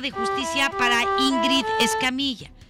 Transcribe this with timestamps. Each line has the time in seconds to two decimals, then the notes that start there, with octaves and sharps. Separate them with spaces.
0.15 G4
0.43 E4
0.74 G4
1.04 G4
1.33 E4
1.63 A4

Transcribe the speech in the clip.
de justicia para Ingrid Escamilla.